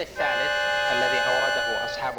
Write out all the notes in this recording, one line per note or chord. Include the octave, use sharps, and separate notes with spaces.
G#4 C5 D5 F#6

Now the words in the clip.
الثالث الذي أورده أصحاب